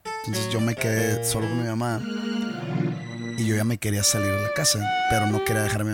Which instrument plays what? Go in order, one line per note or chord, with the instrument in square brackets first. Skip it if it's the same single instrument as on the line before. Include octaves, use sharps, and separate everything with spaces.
[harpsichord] A4
F#3
D5
C3
A#2
E3
[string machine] G#3 A#3 F6 F#6
B2 D3 E3 F#3 F4
A#2 B6
[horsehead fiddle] D5
F#5
G4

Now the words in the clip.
Entonces yo me quedé solo con mi mamá. Y yo ya me quería salir de la casa, pero no quería dejar a mi